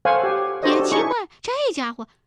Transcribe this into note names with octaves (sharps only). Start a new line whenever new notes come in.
A4 C5 C#5 F5 F#5 G#5
G4
F#4 G4 A4 C5 C#5 D#5
D4
D#4 E4 G#4 C#6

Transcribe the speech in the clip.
也奇怪这家伙